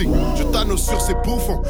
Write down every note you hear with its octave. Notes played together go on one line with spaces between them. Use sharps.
D3 F#3 B3 D#4 F#4